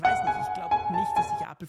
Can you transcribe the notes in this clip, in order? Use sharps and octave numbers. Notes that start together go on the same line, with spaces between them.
F#5
G#5
G#5
A5
G#5